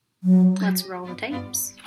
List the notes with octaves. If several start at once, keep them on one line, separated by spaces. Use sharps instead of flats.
F#3